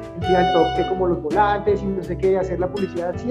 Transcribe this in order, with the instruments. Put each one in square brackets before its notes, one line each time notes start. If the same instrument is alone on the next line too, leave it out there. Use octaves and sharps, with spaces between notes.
[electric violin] F#5